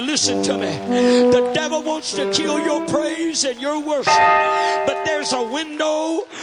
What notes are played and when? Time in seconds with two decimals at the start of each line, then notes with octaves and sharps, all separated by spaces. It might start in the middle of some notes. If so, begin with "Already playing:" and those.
0.23 G2
0.88 B3
2.13 G3
2.47 E4
4.07 G4 D#5 F5 A5